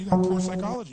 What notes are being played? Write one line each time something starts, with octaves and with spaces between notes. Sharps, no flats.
F#3